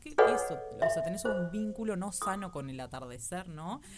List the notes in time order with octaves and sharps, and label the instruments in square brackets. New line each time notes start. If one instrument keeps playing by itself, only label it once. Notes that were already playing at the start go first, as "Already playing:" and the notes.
[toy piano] G#4 A4 B4 C#5 D#5 F#5
E5
C5
D#6